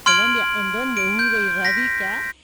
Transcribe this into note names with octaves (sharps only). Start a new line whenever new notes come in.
C6 F6 G#6 D7 F#7
D7
G6
A#6 B6